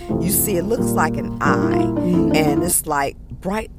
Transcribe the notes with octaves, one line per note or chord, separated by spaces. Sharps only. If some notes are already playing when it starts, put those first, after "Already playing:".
Already playing: F4
F2 C3 E3 A3
A#2 G3 A#3
A#2 G3 A#3 D4
E4
F4
E4
D4
F2 D3 A3 E4
D4
E4
F4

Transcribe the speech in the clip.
you see it looks like an eye, mm-hmm. and it's like bright.